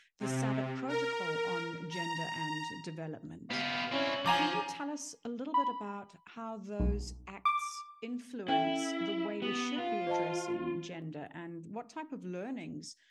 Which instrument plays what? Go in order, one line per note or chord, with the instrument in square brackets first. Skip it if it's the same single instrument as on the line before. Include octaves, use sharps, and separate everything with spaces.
[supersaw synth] C3
A#4
A#5
[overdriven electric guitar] B3 G4 [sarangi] F5
[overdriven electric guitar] C4 E4 [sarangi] C#4
[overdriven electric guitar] F3 [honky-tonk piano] G#5 A#5 D6
[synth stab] B5
B1
D6
[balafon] C#4 A4 G5 [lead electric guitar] E4
[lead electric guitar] B3 [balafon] G4
[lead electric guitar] F4
[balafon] C5 D#5 A5